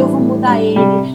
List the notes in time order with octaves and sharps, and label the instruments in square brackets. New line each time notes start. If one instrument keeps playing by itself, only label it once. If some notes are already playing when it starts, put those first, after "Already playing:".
Already playing: [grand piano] A2 G3 D4 [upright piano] E3
[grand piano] A2
G3 D4
[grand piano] C3 [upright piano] G3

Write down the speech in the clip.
eu vou mudar ele,